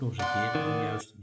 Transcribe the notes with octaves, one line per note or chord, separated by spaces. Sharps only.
D5 F#5 C6
D#3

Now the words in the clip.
nog eens een keer in juist